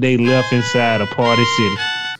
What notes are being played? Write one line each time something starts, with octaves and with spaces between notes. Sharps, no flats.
C5 G#5
B4
A#4 C6
F#5 A5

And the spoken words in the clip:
They left inside of Party City.